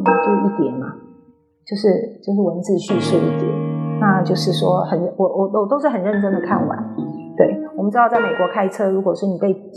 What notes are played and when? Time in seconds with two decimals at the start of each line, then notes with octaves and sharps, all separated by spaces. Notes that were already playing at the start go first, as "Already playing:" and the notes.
0.06 D4 A#4 B4 A#5
2.89 D#3 A#3 C#4
6.13 A6
6.33 F3
6.52 A2
6.98 E3
7.43 D#4
8.15 A#4